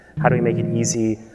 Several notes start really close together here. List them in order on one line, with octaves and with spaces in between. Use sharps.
D#3 G#3 F3 A#2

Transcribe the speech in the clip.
How do we make it easy